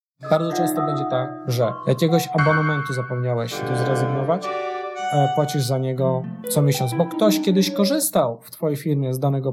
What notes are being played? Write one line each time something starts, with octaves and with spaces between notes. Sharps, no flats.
A4 A#4 D#5
D#4 F4 C5 D5 E5 F#5
E5 F#5 A5 D#6 E6
D5
B4 C6 C#6
F#5
C#6 E6 F#6 G6 C7 C#7
D#2 B2 D3 G3 F4
F#4 G4 D5
F#5
F3
A3
B4
G5
E4
D#4
D4
C#5